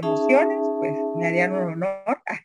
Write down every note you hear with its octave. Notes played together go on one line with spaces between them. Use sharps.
C#4 D#4 G#4 E5 A5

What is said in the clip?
emociones, pues me harían un honor.